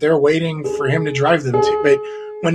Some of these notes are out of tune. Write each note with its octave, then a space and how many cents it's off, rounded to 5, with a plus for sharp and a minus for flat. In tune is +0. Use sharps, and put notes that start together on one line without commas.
G#4 +30
G#4 +35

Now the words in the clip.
they're waiting for him to drive them to? But when